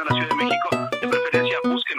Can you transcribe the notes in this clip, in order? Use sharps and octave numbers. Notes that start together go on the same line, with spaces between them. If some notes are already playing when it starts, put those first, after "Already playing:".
B2 B5
B5
B3
F5
B2 E5
D5
B3
B4
B2 B4
B3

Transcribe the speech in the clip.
a la Ciudad de México, de preferencia busquen